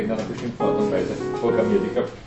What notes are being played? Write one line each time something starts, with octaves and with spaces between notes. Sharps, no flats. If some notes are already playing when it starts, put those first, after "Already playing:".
Already playing: C#3 F#3 A#3
C#3 G#3 B3 D#4 G#4
F#4
G#4
F#3 B3 F4 F#4 A#4